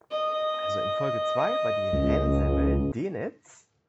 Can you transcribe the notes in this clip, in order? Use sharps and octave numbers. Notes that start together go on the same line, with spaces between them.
D#5
C#2